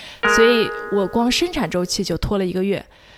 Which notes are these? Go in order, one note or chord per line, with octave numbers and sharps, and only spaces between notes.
G#3 A#4